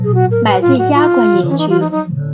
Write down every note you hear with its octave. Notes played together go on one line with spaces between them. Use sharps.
G#4
F#4
A#4
B4
F4
F#4
F4
C#4
D#4
F4
D#4
D#4